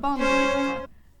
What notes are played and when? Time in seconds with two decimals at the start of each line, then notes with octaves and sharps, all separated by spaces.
0.19 C#4 C5